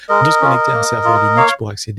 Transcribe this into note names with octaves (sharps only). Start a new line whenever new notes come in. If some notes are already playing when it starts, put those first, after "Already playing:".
G#3 A#4 D#5
C#4 F4
A#3
F4
A#3 C#5 F5